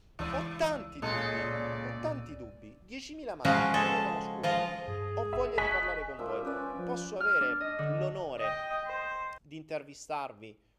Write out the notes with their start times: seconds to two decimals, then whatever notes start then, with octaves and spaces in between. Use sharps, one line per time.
0.19 C#2 E3 D5 E6 D#7
1.02 A#2 C#3 G#3 A4
1.38 D5
3.45 C#3 F3 G#3 C#4 F#4 F5
3.74 G#3 A4
4.43 F3 F4 D#5
4.87 G2 G#4
5.33 G#1 E5
5.58 F1 D#5 G#5 C#6 F#6 B6
6.19 F3 G3 A#4 E5
6.45 C#4 G4 B4 D5
6.77 F3
7.20 F6
7.40 D4
7.61 D#5
7.79 D3
8.38 D#5 G5
8.87 C5